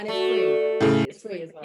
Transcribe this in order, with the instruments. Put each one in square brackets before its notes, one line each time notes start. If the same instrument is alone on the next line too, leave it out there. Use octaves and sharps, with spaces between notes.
[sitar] A3 [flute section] F#4 D5
[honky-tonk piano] A2 C#3